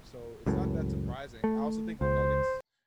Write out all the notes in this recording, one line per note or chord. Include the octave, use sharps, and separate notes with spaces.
C#2 F#2 A2
A3
C#2 C5